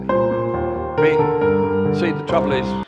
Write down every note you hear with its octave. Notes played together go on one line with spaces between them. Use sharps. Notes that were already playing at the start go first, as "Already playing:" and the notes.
Already playing: C2
A#2 C5
A#2
D#2
D#2
D3 A#4
D3 A4
G2 A#4
G2
D3
D3
C2 C5
C2